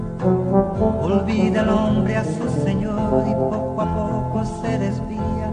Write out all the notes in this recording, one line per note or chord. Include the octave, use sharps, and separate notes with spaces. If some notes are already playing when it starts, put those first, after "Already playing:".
F#3
G3
A3
G3
F#3
G3
F#3
D#3
D3
C3
C3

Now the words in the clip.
Olvida el hombre a su Señor y poco a poco se desvía